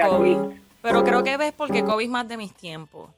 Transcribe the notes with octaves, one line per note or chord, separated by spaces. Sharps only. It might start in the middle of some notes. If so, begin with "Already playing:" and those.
G3 C#4 G#4
G3 C#4 F4 G#4 C5
G3 C#4 G#4